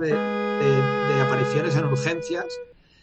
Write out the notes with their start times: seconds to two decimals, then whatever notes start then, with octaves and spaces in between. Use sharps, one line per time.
0.12 G#3 G#4 B4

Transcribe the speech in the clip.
de, apariciones en urgencias.